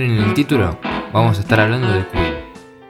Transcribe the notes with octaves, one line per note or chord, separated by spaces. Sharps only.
F#3 A3
B2
G#3 B3 E4
E3
B3 E4
F#3
B3 E4 B4